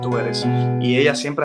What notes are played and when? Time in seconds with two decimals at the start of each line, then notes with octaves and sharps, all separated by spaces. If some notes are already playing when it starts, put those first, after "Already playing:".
Already playing: B2
0.12 G#3
0.42 B2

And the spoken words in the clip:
tú eres. Y ella siempre